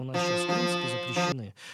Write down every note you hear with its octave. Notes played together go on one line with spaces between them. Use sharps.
F3
F3
F3